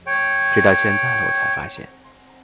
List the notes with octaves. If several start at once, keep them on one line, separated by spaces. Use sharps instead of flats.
C#5 G5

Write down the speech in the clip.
直到现在了，我才发现，